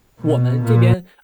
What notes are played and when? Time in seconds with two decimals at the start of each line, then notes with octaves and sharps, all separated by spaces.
0.19 B2
0.62 A#2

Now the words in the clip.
我们这边